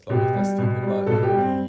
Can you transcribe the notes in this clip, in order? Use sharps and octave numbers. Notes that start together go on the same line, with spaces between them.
B2 G4
G3
B2
G3
B2 A4
G4
G3
C4